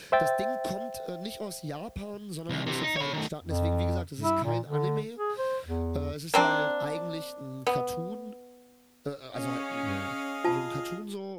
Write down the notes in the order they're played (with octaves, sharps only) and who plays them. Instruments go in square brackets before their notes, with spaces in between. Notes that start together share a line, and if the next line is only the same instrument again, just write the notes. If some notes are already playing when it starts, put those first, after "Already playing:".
[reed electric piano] C5 E5 G5 A6
[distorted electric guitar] C2
C3 E3
D#4
C#5 B5
D#3 A3
[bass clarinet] F2
E4
A#2
D3
G#4
C5
E2
[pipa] A#3 C4 D4
B3
[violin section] C#4 [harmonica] G#4 D#5 F5
[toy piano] F4 A5